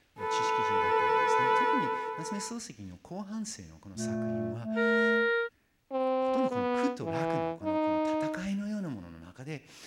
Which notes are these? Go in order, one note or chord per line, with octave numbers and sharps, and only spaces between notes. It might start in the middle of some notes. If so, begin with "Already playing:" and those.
A4 B4
A#2 A3
A3
A#4
C4
B3
E3
D#4